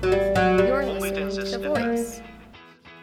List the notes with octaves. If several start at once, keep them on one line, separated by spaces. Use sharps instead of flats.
F#3
G3
F#3
G3
A#3